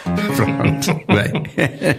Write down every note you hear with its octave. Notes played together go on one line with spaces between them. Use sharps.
F2
G#3
C#3
C#3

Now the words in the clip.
Pronto, bem.